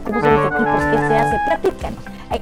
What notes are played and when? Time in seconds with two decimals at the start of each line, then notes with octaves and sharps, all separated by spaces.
0.12 G#4
0.22 D3 A4
0.37 C#5
0.51 D3 F#5
0.66 G#5
0.80 A5
0.95 G#5
1.01 A5
1.10 G#5